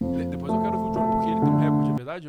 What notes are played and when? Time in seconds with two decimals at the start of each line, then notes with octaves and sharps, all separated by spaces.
0.01 F2
0.49 A3
0.96 A3
1.42 D3